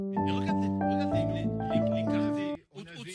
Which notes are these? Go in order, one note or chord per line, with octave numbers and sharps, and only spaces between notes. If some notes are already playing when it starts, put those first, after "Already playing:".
Already playing: G3
G2 A5
G2 A5
D4 G5
A1 E5
A3
G5
A2 E5
D5
E5
D4 D5